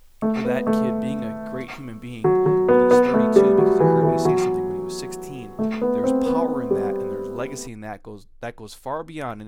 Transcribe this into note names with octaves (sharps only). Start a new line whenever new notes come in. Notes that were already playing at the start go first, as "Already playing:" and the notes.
A3
B3
A3
F#3
F#3
B3
B3
A3
G3
F#3
E3
E3
F#3
A3
B3
C4
B3
G3